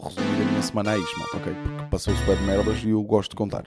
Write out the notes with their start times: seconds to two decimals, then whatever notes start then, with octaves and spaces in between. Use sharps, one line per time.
0.17 E3 A3 B3 C4
0.85 A#4 D6
1.34 D3
2.07 C#2 A2 B3 A#6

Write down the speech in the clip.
resumir a minha semana a isto, malta, ok? Porque passou-se bué de merdas e eu gosto de contar.